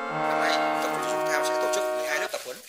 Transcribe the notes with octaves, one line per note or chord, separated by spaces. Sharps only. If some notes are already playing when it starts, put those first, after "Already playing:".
Already playing: A#3 C#4 A4 C5 F5
D#3
D#4 F#4 A#4 D#5
F#4 A#4 D#5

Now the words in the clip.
Năm nay, Tổng cục Thể dục Thể thao sẽ tổ chức 12 lớp tập huấn